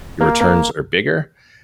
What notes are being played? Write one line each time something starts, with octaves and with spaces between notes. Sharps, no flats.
A#3
A#3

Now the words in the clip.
your returns are bigger.